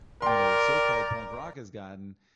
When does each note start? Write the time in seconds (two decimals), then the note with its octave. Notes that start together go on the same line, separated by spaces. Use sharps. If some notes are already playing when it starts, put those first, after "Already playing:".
0.22 A#4 D5 G5 C6